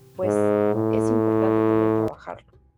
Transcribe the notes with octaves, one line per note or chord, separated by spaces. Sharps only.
G#2
A2